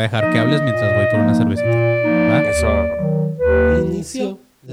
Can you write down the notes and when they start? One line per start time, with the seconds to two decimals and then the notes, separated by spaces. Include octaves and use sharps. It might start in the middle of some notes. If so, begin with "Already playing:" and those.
0.20 F3 A#3 D#4 D#5
0.65 A#2
1.11 F3 A#3 D#4
1.57 A#2 D5
2.03 F3 A#3 D#4
2.49 D#2
2.94 D#3 F#3
3.40 D#2 B4